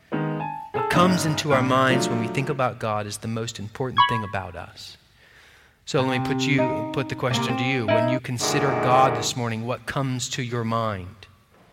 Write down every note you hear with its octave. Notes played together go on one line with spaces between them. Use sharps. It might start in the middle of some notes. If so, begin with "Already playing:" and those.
D#3 G#3 B3
G#5 A5
G#4 A4 A5 E6
F#1 G#2 C#4 D#4 D#6 E7
A#1 C3 D4 B5 F6 D7
F3 F#3 A3 D4 F4
B5 C#6 G#6
C3
D#4
C3 A#3
C4
D#4 E4
F#2 A#2 D3 D#3 G#3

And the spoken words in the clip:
What comes into our minds when we think about God is the most important thing about us. So let me put you put the question to you. When you consider God this morning, what comes to your mind?